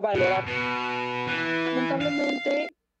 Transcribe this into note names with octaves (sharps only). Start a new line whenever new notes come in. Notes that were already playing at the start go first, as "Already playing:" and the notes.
B2
B2
E3
F5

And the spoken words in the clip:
valorar. Lamentablemente,